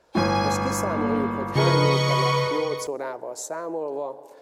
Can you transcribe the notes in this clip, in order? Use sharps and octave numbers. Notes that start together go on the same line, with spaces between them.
G1 A2 G#5
A#3
C#3 F3 G#4 A#4 B4 D#5 C#6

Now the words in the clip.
Ha ezt kiszámoljuk, hogy hány munkanap 8 órával számolva,